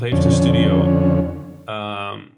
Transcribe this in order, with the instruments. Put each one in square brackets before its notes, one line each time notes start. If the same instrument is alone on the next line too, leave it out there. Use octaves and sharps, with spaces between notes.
[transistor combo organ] F2 D3 C#4